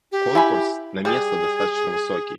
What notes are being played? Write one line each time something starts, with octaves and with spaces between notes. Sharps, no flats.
G4
E4 G#5 B5
G3 G#4